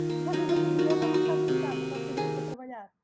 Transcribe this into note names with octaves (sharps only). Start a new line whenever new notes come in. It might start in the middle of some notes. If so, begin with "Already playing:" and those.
Already playing: D#3 F4
A#3
F#3 D#4
F4
D#3
D#3 F#4
F#4
A#3 D#4
F#4
D#3
C3
C3
A#3
D#3 G#4